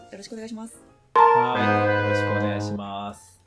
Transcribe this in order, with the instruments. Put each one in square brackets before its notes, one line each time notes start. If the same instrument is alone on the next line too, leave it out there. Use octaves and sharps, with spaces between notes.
[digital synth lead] A#4 [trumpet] A5 [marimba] A#5 C6
[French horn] G#2 [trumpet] B3 [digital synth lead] C5
[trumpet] B4